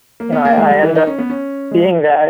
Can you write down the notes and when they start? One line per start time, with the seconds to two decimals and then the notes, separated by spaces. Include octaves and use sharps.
0.20 A#3
0.32 B3
0.45 A#3
0.58 G#3
0.70 G3
0.83 E3
0.95 D#4
1.07 C#4
1.19 B3
1.30 C#4
1.71 G#3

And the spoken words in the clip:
you know, I, I end up being that.